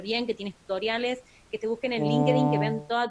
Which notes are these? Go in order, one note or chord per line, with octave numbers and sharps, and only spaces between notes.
D3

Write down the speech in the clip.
bien, que tienes tutoriales, que te busquen en LinkedIn, que vean toda